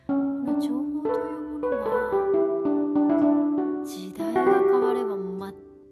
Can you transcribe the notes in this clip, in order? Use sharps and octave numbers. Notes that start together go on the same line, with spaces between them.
C#4
D4
A4
B4
B4
C#5
A4
B4
G4
E4
D4
D4
E4
D4
F#4
E4
F#4
G4
F#4
A4